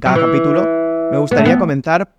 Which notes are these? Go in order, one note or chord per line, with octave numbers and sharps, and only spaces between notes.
F#3
E3
B3
A3
B3